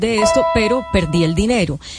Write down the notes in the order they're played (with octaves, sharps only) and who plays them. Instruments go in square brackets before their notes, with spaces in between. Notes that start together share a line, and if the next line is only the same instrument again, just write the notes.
[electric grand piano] E5 B5